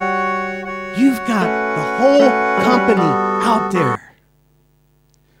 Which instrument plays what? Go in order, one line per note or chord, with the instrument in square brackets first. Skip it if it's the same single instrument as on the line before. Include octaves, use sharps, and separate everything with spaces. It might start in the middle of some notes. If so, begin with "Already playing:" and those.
Already playing: [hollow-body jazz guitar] G3 [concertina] F#4 C#5 F#5
[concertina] F#4 C#5 F#5
[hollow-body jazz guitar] A3 [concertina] C#4 F#4 B4 F#5
[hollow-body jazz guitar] A3 [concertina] C#4 F#4 B4 F#5
[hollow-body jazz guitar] G3
A3
G3
[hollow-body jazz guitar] G3 [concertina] B3 F#4 A4
[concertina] B3 F#4 A4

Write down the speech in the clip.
You've got the whole company out there,